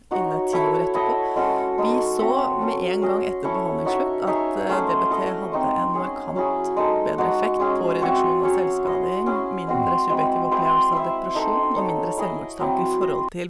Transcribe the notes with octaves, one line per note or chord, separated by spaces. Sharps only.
D#4 F#4 C#5
E4 A4 C#5 E5
E4 A4 D#5
G#3 C#4 F#4 A4
G#3 D#4 A4
C4 F#4 C#5 E5
F#3 C#4 F#4 A4
C#4 G#4 D#5
C#4 E4 A4 C#5
D#4 F#4 C#5 E5
D#4 G#4 C#5 E5
A3 C#4 G#4 C5
E4 A4 D#5
G#3 C4 D#4
C#4 G#4 C#5
F#3 C#4 E4 G#4
G#3 D#4 A4
G#3 D#4 F#4
G#3 C#4 G#4
C4 F#4 C#5 E5
F#3 C#4 G#4 C#5
E4 C5 D#5
C#4 E4 G#4 C5
G#3 C4 F#4 C5
G#3 C4 E4
C4 E4 G#4 C5
E4 C5 E5
D#4 A4 C5
D#4 A4 C#5
E4 G#4 D#5
F#3 C4 E4
E4 C5 D#5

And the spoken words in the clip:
inne ti år etterpå. Vi så med en gang etter behandlingsslutt at eh, DBT hadde en markant bedre effekt på reduksjon av selvskading, mindre subjektiv opplevelse av depresjon og mindre selvmordstanker i forhold til